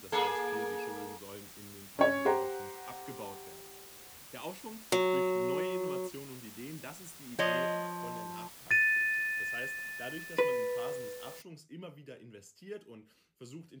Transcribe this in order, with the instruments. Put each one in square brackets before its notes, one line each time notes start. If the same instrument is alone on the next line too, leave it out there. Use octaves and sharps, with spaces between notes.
[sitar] A#3 G#4 A4
[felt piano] C#4 C#5
G4 C5 F#5 A#5
[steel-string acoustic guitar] F#3
[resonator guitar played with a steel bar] F3 C#5 D#5
[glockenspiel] A6 D#7
[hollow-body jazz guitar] B4